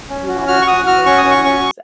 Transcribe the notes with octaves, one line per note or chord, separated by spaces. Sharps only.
C#4
F#4
F#4 F6
C#6
F#4 D#6
F#4 F6
C#4 C#6
D#6
C#4
C#6
C#4 C#6